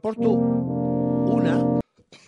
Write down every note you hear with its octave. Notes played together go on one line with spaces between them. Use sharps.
F2 C3 F3 G3 A#3
A#3 D4